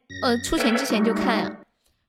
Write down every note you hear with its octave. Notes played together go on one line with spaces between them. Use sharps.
F#2 A#6
A#3 A4 B4 C#5 E5 G5
G3 A3 D#4 F#4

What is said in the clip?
呃出钱之前就看呀？